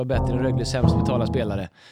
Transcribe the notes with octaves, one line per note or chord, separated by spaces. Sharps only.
E1 C3
E2 A#2 E3 G#3